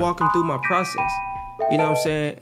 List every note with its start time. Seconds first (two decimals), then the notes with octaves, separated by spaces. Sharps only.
0.21 G#5 B5 C6 D#6 F#6
0.63 D6 G6 A#6 B6 D7 D#7
0.98 G5 B5 D#7
1.59 A4 E5 G5
1.79 B4 D#5 A5 D7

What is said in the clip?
walk them through my process. You know what I'm saying?